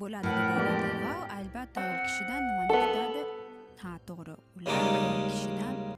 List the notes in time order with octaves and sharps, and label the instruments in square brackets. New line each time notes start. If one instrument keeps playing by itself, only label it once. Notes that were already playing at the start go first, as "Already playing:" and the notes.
[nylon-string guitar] A2 [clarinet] A#4 [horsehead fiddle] B4 F#5
[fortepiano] F2 G#3 B3 [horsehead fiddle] G4 D5
[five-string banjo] C4 [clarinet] F#5
[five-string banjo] B3 A4
[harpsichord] D#2 C#3 G3 G#3 D#4 D6